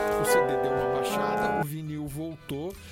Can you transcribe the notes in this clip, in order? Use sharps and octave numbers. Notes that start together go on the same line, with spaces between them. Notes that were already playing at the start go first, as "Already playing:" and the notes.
Already playing: G#2 D#3 G#3
C3 G3 B3 B4
D4
G2 D3 F3 G#3 C4